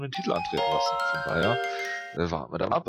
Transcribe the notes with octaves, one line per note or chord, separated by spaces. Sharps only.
G5
G#5
A#4 C#5 F5 A#5
C6
E6
F6
G6
F6
G4 A#4 F5 G6
C7
C7
A#6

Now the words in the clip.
den Titel antreten lassen. Von daher äh, warten wir da ab.